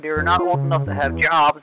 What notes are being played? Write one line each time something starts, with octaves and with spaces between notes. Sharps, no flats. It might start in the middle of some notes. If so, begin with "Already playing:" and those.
F2
F4
C#3
G2
E2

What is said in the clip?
They're not old enough to have jobs.